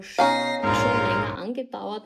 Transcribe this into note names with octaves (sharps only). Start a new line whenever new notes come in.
B2 C#4 D#4 F5 A#6 C7
A#1 G#2 F4 A#4 C#5